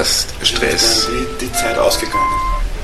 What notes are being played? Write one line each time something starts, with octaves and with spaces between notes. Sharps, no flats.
C4
A4
F5
E4
C6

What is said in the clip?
es Stress. Die, die Zeit ausgegangen?